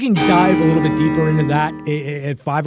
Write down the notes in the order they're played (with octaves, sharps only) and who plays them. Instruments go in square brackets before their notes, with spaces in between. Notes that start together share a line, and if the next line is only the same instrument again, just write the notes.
[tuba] D#2 [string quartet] G3 [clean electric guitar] D#4 G#4 G5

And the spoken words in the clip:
can dive a little bit deeper into that at five